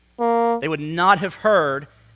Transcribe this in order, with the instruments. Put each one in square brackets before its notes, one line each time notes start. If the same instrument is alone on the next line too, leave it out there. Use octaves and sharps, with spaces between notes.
[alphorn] A#3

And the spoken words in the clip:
They would not have heard